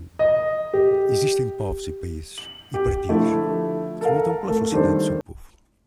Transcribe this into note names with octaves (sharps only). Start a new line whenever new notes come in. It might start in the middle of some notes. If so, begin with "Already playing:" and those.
D#5
G4
F#7
G4
D3 F3 A3 E4
A4 A#4 F5
A3 A4
D#3 G3 D4 A4 C5